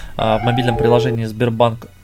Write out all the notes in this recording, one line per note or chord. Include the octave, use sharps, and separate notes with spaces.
F5
F#5
F4 G5
D5
G#5
A4
F4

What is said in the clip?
э, в мобильном приложении Сбербанк